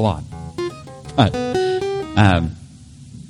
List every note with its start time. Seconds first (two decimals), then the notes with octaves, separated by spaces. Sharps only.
0.32 E2
0.58 F4
0.70 D#5
0.87 C3
1.05 D2
1.34 B3
1.55 F#4
1.81 G4
2.02 D#4
2.26 B2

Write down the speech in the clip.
lot. But, um,